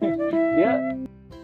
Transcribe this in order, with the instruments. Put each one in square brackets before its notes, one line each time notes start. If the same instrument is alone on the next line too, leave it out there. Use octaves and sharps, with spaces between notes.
[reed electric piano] E4 [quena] E5
[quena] D5
[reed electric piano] E4 [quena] E5
[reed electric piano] C4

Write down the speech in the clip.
dia